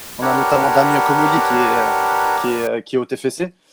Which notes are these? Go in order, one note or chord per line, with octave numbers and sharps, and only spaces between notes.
D4 G4 A#4 B4 C#5 F#5